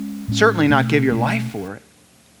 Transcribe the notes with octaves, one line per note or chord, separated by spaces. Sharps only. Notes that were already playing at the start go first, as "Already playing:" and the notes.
Already playing: G#3 C#4
A2 G#3 C#4
B2 A3 C#4
B2 A3 C#4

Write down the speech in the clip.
Certainly not give your life for it.